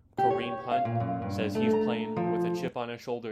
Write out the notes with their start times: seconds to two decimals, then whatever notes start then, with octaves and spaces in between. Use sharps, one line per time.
0.18 G4
0.30 C#5
0.71 F5
0.85 A#2
1.00 F#2
1.22 G2
1.55 A3
1.73 A#5
2.17 F3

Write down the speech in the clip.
Kareem Hunt says he's playing with a chip on his shoulder.